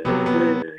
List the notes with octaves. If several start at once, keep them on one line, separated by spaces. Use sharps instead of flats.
C3 F#3 B3
B3